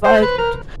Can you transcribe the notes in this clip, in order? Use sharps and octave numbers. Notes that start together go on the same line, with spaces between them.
C5
B4
A#4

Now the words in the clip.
Wald und